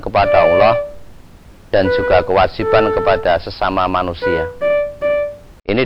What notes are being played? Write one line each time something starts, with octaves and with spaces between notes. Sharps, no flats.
D5
B4
A4
B4
D5
D5